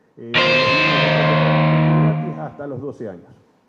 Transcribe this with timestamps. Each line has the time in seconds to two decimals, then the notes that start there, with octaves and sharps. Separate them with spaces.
0.35 D#2 C5